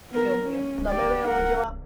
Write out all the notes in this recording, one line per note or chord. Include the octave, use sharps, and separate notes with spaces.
B3 A#4
C#4
G4 D5
A#4 F#5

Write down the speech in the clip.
Dios mío. No me veo yo